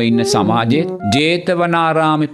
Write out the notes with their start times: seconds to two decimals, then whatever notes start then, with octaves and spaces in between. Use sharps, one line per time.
0.09 G4
0.30 G#4
0.43 F3
0.59 A#2
0.75 F#3
1.00 F5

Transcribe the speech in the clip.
ඉන්න සමාජෙත් ජේතවනාරාමි